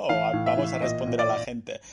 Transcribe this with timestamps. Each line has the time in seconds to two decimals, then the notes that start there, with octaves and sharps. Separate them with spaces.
0.09 E3 F5
0.33 A2
0.46 E5
0.58 E3
0.82 A#2 D#5
1.07 A#2
1.19 D5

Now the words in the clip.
O vamos a responder a la gente.